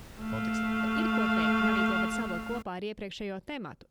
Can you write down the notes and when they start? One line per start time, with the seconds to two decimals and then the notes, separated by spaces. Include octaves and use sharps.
0.22 A3 F5